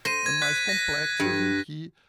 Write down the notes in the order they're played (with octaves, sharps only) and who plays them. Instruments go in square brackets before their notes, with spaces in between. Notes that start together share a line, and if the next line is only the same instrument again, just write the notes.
[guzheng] C5 [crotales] A#6 D#7
[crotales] G#6
F#6 B6
A#6
[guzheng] G2